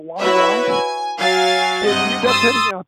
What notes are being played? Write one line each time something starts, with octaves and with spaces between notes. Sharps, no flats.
E4 F#4 B4 C#5 E5
G#5
F#3 F5 G#5 A6
G2 C3 D#5 F#5
C6 D#6 E6 A6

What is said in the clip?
lot of rice. And when you're duck hunting out